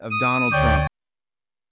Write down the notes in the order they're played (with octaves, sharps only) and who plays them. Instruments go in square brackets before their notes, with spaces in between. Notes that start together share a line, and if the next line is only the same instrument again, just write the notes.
[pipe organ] D#6
D2 C#5 D5 G5